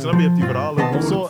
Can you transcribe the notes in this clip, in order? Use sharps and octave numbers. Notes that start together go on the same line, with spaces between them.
F3
G2 C4 F4
D#3 B3 C4 D#5 A5
C#2 C#3 E3 A#3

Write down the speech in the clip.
Snap je? Je hebt die verhalen Of gehoord.